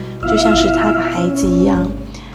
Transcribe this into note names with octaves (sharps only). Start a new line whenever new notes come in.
E4 F4 E5 F5
C#4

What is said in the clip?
就像是他的孩子一样。